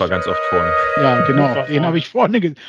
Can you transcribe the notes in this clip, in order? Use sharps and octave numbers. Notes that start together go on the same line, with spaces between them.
A#4 B4 C#5 D#5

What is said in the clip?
war ganz oft vorne. Ja, genau. Den habe ich vorne gesehen.